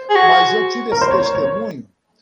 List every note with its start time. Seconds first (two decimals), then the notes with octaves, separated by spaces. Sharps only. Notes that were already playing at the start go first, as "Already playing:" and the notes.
Already playing: C5
0.10 G#4
0.15 F#4
0.92 A#4
1.01 C5
1.11 C#5
1.35 C#5